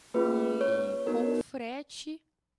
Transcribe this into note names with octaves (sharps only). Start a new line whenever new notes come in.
A#3 C#4 F4 G#4 B4
C#5
B3 D#4 F#4 A#4